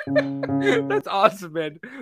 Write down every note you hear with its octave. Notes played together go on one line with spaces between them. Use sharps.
C#3
C#3